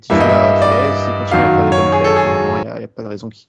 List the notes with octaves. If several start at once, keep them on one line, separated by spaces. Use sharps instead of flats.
G2 E3 G3 A#3 E5
D#5
E5
D5
D#5
F#2 D#3 F#3 F5
C#5
G#4
A4
G#4